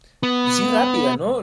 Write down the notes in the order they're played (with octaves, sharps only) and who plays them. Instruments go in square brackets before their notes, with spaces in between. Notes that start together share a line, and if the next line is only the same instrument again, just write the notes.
[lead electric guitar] B3